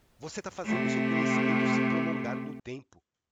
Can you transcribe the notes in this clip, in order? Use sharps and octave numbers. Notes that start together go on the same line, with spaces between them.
C3 A3